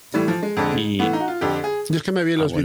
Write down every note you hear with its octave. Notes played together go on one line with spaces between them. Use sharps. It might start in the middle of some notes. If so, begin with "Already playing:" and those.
A2 E3 G3
F3
G#3
F2 D3
A2 E3 B3
D#4
F#4
F4
F2 D3 G4
G#4